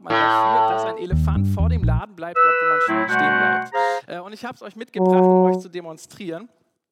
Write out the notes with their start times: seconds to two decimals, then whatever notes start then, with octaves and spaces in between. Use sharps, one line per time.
0.10 A2
1.12 D#2
1.36 G2
1.59 E2
1.82 A#1
2.36 B4 E6
2.88 A2 F#3 A3 C4 E4
3.09 B2 G3 A3 F#4 C5 F#5
3.73 G#4 C5 F5 A#5
4.98 F#3